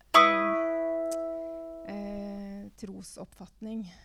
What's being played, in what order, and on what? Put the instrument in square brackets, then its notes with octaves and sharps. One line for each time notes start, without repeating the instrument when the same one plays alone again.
[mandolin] E4 B4 C#6 D#6